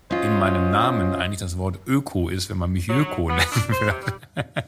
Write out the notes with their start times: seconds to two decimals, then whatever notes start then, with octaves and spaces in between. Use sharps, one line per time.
0.11 C#4 F4 F#4 C5 D#5
2.90 F#3
3.29 B3
3.52 D4
3.71 C5
3.91 C3
4.03 G3